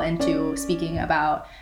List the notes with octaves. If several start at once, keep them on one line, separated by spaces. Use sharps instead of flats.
C#4 D5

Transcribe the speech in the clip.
into speaking about